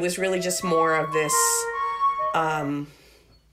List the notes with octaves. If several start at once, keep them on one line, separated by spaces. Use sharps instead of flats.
E5
C#6
C6
A#4
C#6
D#5
E5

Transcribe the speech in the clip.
was really just more of this. Um,